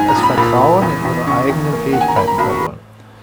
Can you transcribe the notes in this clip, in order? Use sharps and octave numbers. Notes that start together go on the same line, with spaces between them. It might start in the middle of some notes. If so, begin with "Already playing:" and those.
Already playing: G#2 G#5
A#5
A#1
B5
A#2 B5
A#2
E2
E2
C#3 C#6
E2
A#3
D#2 F#5
G#5
A#5
A#3 B5
A#5
B1 B5
C#6